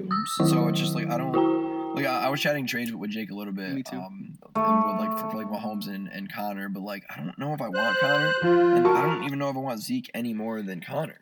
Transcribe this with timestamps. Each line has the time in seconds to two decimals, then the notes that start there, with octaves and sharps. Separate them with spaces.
0.11 D#6 E6
0.40 D#3 F#3 A3 E4
1.34 E4 F#4 G5 A#5
4.55 A3
7.74 C5 F#6
8.42 F3 F4
8.84 F#4 A#4 A5 C#6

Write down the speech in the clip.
Mhm. So, so it's just like I don't like I, I was chatting trades with, with Jake a little bit. Me too. Um, and with like for, for like Mahomes and, and Conner, but like I don't know if I want Conner, and I don't even know if I want Zeke any more than Conner.